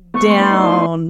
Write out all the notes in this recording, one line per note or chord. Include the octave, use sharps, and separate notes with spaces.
A3 B3 C#6
C6
D4
D#4 C6
D4 E4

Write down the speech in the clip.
down.